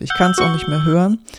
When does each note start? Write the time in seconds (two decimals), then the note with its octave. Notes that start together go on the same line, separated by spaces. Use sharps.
0.10 F#5 E6 G6 G7
0.23 E6
0.38 F#4 C#6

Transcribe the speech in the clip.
Ich kann es auch nicht mehr hören.